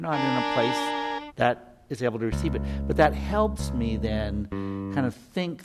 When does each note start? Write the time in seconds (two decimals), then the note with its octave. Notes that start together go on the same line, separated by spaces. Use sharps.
0.13 D4 A#4 G#5
2.32 C#2
3.59 C#2
4.52 G2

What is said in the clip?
not in a place that is able to receive it. But that helps me then kind of think